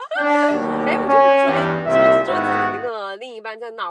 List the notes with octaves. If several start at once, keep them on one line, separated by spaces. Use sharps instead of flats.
D4
D#2 B2 F#3 G3 A#3
C#4
E2 G2
C2 A#2 D#3 E5
G#2 D#3 B3 E4 F#4